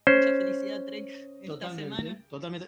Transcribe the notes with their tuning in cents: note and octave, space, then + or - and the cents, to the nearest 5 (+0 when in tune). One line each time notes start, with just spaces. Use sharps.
C#4 +0 C5 +0